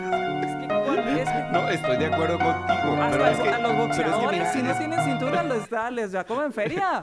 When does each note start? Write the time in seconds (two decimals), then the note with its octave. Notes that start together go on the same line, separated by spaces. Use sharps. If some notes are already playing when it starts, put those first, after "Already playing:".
Already playing: F#3 F#5
0.12 F5
0.27 D3
0.69 G#3 D#5
0.97 F5
1.12 D#3
1.27 F#5
1.54 D#3 F5
1.84 D#5
1.98 F#2
2.12 F5
2.40 F3 F#5
2.69 F5
2.83 D3
2.97 D5
3.12 D5
3.19 D#5
3.26 F3 F5
3.47 F5
3.64 F5
3.69 D3 F#5
3.90 F5
4.12 G#3 F5
4.40 F#5
4.54 A#2
4.69 F#5
4.97 D#3 F5
5.26 D5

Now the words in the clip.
Es que, cuan- es que No, estoy de acuerdo contigo. hasta pero es que- a los pero es que boxeadores, mira, si no tienen cintura, les da, les da como en feria.